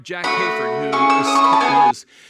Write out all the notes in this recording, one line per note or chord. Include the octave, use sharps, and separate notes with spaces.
A3 D#4 F#4 B5
C#4 E4 G#4 C#6
E6
D#6
C#6
B5
A5
B3 D#4 G#4 G#5